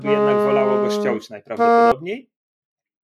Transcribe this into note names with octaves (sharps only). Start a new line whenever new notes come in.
G#3
A#3